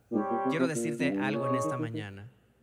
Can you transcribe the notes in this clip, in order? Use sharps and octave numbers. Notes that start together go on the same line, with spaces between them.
A#2
G#2 G3 C4 G4 C#5 G5
A#2
C3
C3
A#2
F2
G2
G#2
A#2 D#4 G#4 C#5
C3
D#3
D#3
D#3